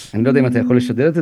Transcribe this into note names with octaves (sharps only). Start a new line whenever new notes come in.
B3